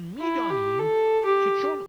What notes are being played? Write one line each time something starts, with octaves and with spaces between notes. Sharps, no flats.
E4
G4
A4
G4